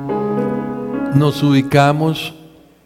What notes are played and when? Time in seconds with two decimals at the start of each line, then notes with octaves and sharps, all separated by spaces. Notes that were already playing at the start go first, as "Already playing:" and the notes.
Already playing: C#3
0.09 G#3
0.37 B3
0.93 C#4